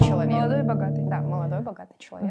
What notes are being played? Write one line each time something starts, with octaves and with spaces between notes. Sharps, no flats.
A2 D3 A3 A#3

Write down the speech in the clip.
человек. Молодой и богатый. Да, молодой, богатый человек.